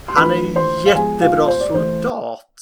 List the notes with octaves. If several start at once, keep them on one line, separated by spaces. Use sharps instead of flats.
C6
E3 A3 D4 F4 B4 B5
C5 C6
F5
F3 G#3 B3 G#4 G#5
F4 F5
C5
D5
E3 A3 E4 C5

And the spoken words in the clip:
Han är ju jättebra soldat.